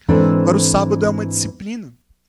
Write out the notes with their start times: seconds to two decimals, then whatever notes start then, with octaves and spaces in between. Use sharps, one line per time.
0.08 G#2 E3 C4 D4 A4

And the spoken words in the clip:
Agora, o sábado é uma disciplina,